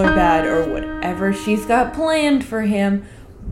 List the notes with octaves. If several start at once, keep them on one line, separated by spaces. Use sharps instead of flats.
D#4 G6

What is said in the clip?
are bad, or whatever she's got planned for him.